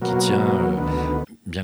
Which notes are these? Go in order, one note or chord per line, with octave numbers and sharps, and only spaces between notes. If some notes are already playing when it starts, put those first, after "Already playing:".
B2 F#3 A#3
D2 D#3 B3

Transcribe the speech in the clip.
qui tient euh, bien